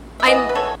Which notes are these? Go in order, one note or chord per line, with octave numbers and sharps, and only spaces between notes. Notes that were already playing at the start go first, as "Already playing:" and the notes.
E5
E3 B3 B4 D#5
B4
A4 C#5